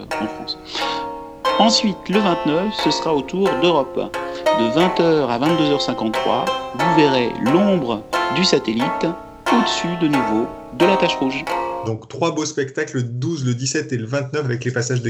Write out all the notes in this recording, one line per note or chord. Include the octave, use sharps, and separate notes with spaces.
D#3 F#3
D#3 A#3 C#4
D#3 A3 C#4 C5 C6
F3 A3 C4
C#3 F3 A#3
F3 C4
C#3 F3
D#4 D#5
C3 F#3 A3
F3 C4
C3 F#3 C4
C4 C5
F3 A3 A#3 C#4 A4
D#3 F#3 C4
F3 A3 C4 F4
D#3 A3 C#4
D#3 F#3 A3 C#4 F4
D#3 A3 C#4
C3 F#3 C4 D#4
C#3 F3 A#3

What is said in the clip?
en France. Ensuite, le 29, ce sera au tour d'Europe. De 20h à 22h53, vous verrez l'ombre du satellite au-dessus de nouveau de la tache rouge. Donc trois beaux spectacles, le 12, le 17 et le 29 avec les passages de